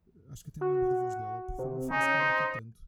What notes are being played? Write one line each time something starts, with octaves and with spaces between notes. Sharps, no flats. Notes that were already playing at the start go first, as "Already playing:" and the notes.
F#4
C3
C#4 D#4
C5